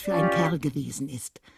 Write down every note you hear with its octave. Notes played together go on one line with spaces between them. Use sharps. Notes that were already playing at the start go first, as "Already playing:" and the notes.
C#4 F4 G4 D5